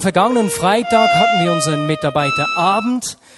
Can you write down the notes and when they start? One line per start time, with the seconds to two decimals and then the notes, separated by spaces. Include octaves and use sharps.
0.17 A#4
0.85 F5
1.48 D#5
2.20 E6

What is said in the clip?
vergangenen Freitag hatten wir unseren Mitarbeiterabend,